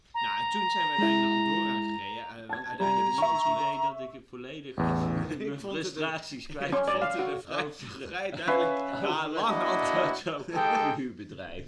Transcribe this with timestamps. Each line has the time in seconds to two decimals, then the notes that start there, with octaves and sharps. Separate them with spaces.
0.14 A#5
0.98 G#3 E4
2.49 A5 G#6
2.80 G3 A#5
3.18 E5 C#6
4.77 A1 E2
6.73 C#4
6.88 D5
7.02 F5
7.19 F#4
8.47 C#4 B4 E5 F5
9.48 A3 A#3 D4 E4 F#4 D#5
10.54 G#3 D#4 G4 A4 G5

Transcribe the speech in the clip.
Nou, en toen zijn we uiteindelijk naar Andorra gereden. Eh, uiteindelijk ik heb is niet het idee dat ik het volledig over Ik mijn een- frustraties kwijt Ik ben. vond het een vrij, Over- vrij duidelijk ja, lang antwoord. Autoverhuurbedrijf.